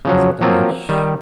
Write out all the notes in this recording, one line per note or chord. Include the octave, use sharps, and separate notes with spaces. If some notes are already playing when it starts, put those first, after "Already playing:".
C#3 F3 F#3
F3 F#3 A#3 C4 F4
D#3 G3